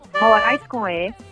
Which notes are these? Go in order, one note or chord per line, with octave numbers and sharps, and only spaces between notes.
D5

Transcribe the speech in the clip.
Moraes com E,